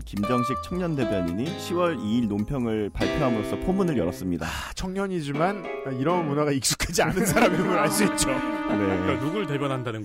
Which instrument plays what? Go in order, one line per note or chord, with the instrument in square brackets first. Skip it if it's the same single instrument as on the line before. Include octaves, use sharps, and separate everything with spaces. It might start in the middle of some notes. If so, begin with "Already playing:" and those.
[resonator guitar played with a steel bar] D5
E4
[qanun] G#3 C4 G5
C3 E4 B4 D6
[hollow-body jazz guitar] B3 E4 F#4 A4 C#5
G4 G#4 C#5 E5 F5
D3 F3 F#3 A#3 C#4 G4
[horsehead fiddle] D4 D#4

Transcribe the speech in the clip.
김정식 청년 대변인이 10월 2일 논평을 발표함으로써 포문을 열었습니다. 아, 청년이지만 이런 문화가 익숙하지 않은 사람임을 알수 있죠. 네. 그러니까 누굴 대변한다는